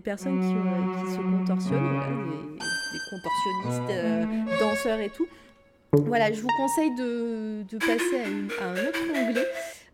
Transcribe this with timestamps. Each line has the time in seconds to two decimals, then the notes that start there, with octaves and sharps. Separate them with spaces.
0.22 F#3
1.68 C#3
2.61 G6
3.25 B5
3.62 B2
3.99 A3
4.48 C#5
5.93 D3
6.49 A#5
7.81 E4
7.98 F4
8.24 D4
8.49 A#4
8.75 C#5
8.94 E4
9.14 E5
9.35 C5
9.54 E5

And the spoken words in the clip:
personnes qui, euh, qui se contorsionnent, voilà, des, des contorsionnistes, euh, danseurs et tout. Voilà, je vous conseille de, de passer à, une, à un autre onglet